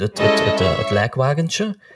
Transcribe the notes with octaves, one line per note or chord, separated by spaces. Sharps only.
G3 G#3 C#4 E4 A4 D#5
C#5 E5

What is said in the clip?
het, het, het, eh, lijkwagentje,